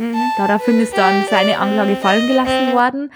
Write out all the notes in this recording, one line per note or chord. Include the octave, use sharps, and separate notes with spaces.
A5
B4
G4
D5
C4
D#5
C4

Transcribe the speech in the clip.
Mhm. Daraufhin ist dann seine Anklage fallen gelassen worden.